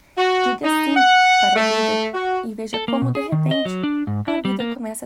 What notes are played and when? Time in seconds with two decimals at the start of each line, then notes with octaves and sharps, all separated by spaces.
0.18 F#4
0.64 D#4
0.96 F#5
1.56 A3
2.14 F#4
2.74 A4
2.88 A#3
3.02 B2
3.15 G#4
3.32 D#3
3.51 D#5
3.65 F#3
3.83 D4
4.07 G#2
4.28 E4
4.45 G3
4.60 A#3